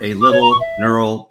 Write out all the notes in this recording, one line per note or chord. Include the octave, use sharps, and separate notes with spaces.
D6
C#5
A#5
C#6
E5